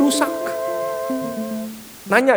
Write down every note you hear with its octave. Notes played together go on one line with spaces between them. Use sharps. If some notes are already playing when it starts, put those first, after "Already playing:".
Already playing: A4 C5 E5
D4
E4
F4
F4
C4
A#3
A3
A3
G3 E4